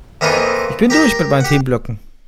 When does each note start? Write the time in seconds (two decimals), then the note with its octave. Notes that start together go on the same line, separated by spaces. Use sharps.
0.21 F2 E3 A#3 D#4 F4
0.90 G4 A#4 G5
1.41 G4 F#5